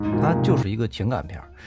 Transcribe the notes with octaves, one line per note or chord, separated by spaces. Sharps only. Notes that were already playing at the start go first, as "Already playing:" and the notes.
Already playing: G#2
A#2
C3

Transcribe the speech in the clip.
它就是一个情感片儿。